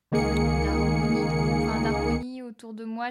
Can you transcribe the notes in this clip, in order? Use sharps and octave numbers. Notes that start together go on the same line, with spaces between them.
C#2 D#3 A#3 G#4 C#7